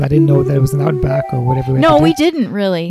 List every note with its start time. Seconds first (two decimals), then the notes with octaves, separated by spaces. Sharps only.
0.13 E4
0.29 F#4
0.44 G4
0.60 G4
0.76 F#4
0.91 F#4
1.08 E5
1.23 G5
1.47 A5
1.54 G5
1.86 F#5
2.01 G5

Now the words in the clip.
I didn't know that it was an out and back or whatever. had No, we didn't really.